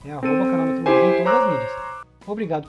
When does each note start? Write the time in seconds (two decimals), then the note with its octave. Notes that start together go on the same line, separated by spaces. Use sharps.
0.23 C4 A4 D#7
0.86 E4 G4 C5 G#5
1.25 C5 C#5 A#5 D6 E6 F#6